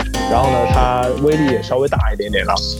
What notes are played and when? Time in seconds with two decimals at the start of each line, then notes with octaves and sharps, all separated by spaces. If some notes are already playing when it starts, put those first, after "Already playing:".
0.14 G2 C4
0.44 F3
0.74 G2
1.03 G2
1.32 F3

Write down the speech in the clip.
然后呢，它威力也稍微大一点点了。